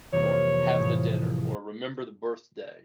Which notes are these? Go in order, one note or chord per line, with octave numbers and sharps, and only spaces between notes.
F2 C3 E3 G3 A#3 C#5
A2 F3 G#3